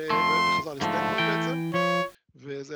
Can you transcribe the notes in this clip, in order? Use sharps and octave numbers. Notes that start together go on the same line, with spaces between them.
F2 A3 C6
G#2 D3 F3 A3
E3 G5
F3 C#5